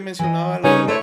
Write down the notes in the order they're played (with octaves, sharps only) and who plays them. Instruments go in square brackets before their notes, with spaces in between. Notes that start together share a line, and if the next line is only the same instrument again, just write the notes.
[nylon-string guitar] E3 D#5
[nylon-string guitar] C#3 G3 B4 [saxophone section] C#4 D#4
[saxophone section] A3 E4 C#5 [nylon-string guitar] C5